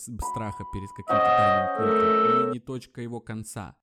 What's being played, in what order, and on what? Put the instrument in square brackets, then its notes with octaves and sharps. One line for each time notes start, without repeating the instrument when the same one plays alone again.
[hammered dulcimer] B5
[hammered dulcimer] C#4 C5 F#5 [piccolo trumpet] D#5
[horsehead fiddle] A3 A#4 [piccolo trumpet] E6